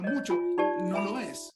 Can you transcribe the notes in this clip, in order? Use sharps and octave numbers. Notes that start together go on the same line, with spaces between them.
C#5 D#5
F4 G#5
D#4 G4 D5 A5
E5 G#5 B5